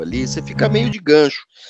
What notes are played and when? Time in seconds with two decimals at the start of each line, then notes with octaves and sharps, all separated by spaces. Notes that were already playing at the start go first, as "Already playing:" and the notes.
0.10 C#2
0.55 C#3 G#3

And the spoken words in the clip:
ali, você fica meio de gancho,